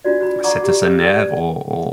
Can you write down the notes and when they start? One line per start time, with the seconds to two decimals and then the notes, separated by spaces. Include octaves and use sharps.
0.04 D4 F4 F#4 D5
0.21 F#4 B5
0.44 D5 F#5 A#5 B5 C#6 D6
0.63 G4
1.01 A4 D5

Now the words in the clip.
setter seg ned og,